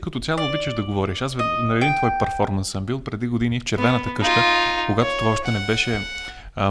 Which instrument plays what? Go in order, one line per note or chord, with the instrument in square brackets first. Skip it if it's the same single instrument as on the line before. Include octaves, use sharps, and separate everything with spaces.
[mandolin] D5
D#5
G5
[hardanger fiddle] B3
D#4 F4
C#5
F#5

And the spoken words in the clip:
като цяло обичаш да говориш. Аз на един твой перформанс съм бил преди години в Червената къща, когато това още не беше а,